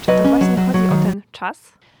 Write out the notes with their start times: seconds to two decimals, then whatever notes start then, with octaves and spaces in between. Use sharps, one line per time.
0.08 F#3 B4 D#5
0.24 C#4
0.41 F#3
0.57 F#3
0.74 F#3
0.90 D#3